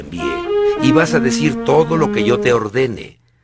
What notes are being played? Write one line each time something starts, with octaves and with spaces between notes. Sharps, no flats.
F4
G#4
D#4
A#3
A#3
G#3